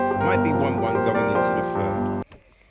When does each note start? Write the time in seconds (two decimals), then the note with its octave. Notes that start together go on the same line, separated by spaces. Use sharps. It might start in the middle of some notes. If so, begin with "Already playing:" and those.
Already playing: G1 G4 C5
0.11 G2 G4
0.21 A#4
0.34 G1
0.47 A#4
0.55 F3
0.74 C2 G4
0.86 A#4
0.95 A#2 G4 C5
1.14 C2 A#4 D5
1.35 F3 G4 C5
1.55 F3
1.75 G2
1.95 G1